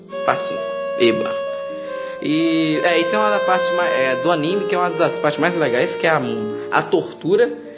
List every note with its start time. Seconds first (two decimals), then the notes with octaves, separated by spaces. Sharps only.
0.11 C#5
1.85 C5
2.29 C#5
2.73 C5
4.47 G#4
4.91 A#4
5.35 A#4
6.22 G#4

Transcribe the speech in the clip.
parte 5. Eba. E, é, e tem uma da parte mais, é, do anime que é uma das partes mais legais, que é a, a tortura.